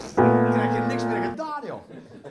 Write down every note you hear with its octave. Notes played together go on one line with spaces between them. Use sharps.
A#2 A3 B3